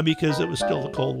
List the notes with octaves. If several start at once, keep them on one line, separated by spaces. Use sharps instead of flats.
F#5
A#4 B4 D#5 G5
A5
G#2 D4 F4 D5 G5 D#6
F#3 G#3 A5
D#4 B4